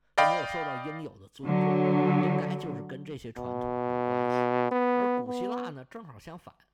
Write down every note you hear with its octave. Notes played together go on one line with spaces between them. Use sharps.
D5 D#5 F5 G5 B5
D3 F#3
B2
B3
B3